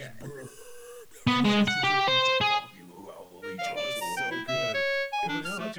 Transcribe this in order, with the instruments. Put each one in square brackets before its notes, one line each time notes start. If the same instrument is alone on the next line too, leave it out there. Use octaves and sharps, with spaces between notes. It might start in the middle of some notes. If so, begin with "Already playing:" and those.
[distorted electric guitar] B3
G#3
F#5
G4
C5
G#4
[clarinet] A#4
F5
D5
A#5
G5
E4
E5
C#5
G#5
D4
F6
A3